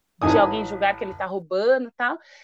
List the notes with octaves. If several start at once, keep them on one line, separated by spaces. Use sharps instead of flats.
A1 A2 D#4 G#5 D#6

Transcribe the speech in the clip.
de alguém julgar que ele está roubando e tal.